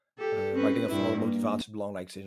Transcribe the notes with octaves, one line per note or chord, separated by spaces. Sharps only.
G4 A4
C4 C#4 B4
G2 E4
A#3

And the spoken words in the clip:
Uh, maar ik denk dat vooral de motivatie het belangrijkste is.